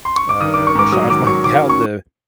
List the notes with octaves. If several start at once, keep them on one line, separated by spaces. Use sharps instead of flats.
C6
C#6
D6
D#3 D#6
D6
D#3
C#6
G#2 D6
F#3 D#6
D#3 D6
F#3 C#6
D#3 D6
C#4
C#6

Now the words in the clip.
euh, le changement de garde